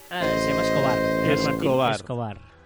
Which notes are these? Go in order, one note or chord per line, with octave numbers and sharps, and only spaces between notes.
A1 C5 D#5